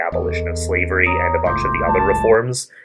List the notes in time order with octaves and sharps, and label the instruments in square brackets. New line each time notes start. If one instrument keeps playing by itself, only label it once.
[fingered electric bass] E2 [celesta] G#4 A4 D#5
[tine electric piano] C#5 [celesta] A#5 D#6 A#6
[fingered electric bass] F#1 C#2 A2 [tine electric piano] A3 G6 [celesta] C6 D6
[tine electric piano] F#3 G#3 A3 [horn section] A5